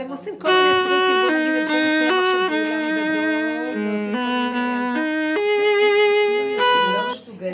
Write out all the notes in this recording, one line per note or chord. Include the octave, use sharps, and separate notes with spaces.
F#4
F#4
D#4
D#4
F#4
D#4
G#3
B3
B3
D#4
G#4
B4